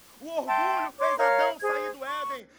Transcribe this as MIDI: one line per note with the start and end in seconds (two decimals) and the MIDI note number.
0.47 0.85 76
0.47 0.85 79
0.47 0.85 81
0.47 0.85 84
0.98 1.17 73
0.98 1.17 84
0.98 1.17 86
1.18 1.47 70
1.18 1.47 73
1.18 1.47 77
1.18 1.47 82
1.61 1.90 68
1.61 1.90 72
1.61 1.90 92
2.08 2.33 85